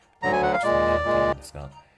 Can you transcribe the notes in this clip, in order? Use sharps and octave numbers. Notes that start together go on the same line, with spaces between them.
D2 D3 F#3 A#5
G#5
F#5
F5
A#2 G#3 D5
A#2 G#3